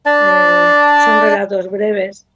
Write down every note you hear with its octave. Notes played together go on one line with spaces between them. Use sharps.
D4 D5 A5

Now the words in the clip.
Eh, son relatos breves,